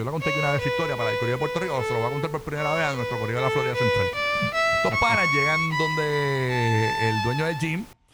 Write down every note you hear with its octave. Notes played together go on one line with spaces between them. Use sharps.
C#5
B4
B4
B4
A4
C#5
B4
A4
B4
D5
E5
C#6
B5
B5
A5